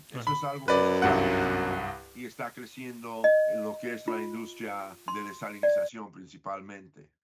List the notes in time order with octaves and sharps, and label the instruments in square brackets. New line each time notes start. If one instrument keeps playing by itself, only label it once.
[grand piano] B5
[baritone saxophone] F#2 [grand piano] B4 D5
[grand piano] C2 G2 F#5
[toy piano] D#5
F4
C6
D5